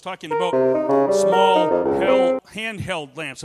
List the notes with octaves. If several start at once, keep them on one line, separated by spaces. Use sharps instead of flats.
A#4
C3
D#4
C#3
G3
A#4
D#4
F2
C#2
C4